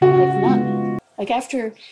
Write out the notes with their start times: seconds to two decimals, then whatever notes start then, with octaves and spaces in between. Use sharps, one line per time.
0.01 C#3 F#4
0.44 G#3 B3 F4